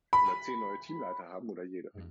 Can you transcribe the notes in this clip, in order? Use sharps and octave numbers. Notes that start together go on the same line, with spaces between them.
B5